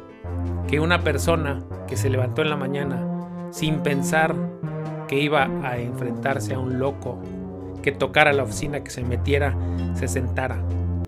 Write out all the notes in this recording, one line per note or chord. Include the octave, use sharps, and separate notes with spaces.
F2
F#2
G#2
A#2
F#3
F3
D#3
F3
C#3
C3
A#2
G#2
F#2
G#2
F#2
F2
F2